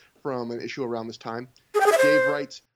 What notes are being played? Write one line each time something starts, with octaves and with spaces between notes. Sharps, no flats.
G#4
G5
G#4
E5
C5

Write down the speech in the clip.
from an issue around this time. Dave writes.